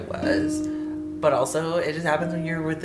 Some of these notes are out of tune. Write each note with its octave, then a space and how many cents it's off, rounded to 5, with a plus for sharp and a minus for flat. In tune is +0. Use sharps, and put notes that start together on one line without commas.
D#4 -30
D#4 +25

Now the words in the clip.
was. But also, it just happens when you're with